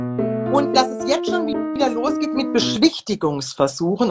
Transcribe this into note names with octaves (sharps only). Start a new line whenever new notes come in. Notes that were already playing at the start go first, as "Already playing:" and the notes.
Already playing: B2
A3
F4
A3
F4
A3
D#4
D#4
D#4
B3
B2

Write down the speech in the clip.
und dass es jetzt schon wieder losgeht mit Beschwichtigungsversuchen.